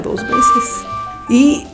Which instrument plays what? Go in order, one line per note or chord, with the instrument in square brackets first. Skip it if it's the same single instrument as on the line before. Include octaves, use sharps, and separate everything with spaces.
[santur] G5
D6